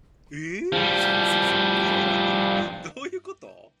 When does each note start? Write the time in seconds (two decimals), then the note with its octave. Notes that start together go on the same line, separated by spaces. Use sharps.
0.72 F3 G3